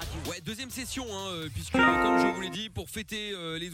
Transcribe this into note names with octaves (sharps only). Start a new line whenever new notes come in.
C4 F4 A4 A#4 D#5